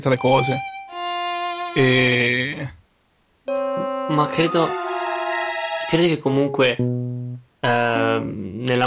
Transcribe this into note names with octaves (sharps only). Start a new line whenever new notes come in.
G5
F4
C4 C#5
F#4 F5 A5 D#6
F4 E5 G#5 A#5
A#6 B6
G#4
B2
B5
C#4